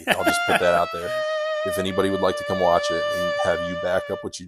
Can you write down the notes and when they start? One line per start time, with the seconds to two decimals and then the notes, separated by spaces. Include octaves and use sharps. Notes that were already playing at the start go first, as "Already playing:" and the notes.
0.22 F5
0.63 E5
1.06 D#5
1.89 D5